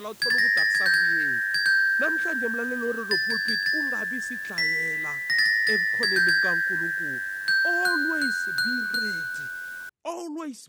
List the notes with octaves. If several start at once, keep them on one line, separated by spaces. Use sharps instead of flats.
G#6
A6
A#6
A6
G#6
G6
G#6
G#6
G6
A6
G#6
G#6
A6
B6
A#6
A6
A#6
A6
G#6
G6
G#6
G6
F#6
F#6
F#6
F#6